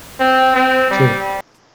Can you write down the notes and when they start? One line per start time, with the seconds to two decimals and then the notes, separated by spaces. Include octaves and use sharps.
0.20 C4
0.55 C4
0.91 G3